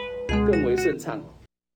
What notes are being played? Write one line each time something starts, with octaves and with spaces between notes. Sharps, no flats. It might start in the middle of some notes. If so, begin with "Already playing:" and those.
Already playing: G#3 B4
C#2 B2 G#3 G#4
F#4
F#4